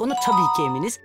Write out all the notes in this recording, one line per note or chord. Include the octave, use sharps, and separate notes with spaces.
F#5
B5
A#5
D#6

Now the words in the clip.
Ona tabii ki eminiz.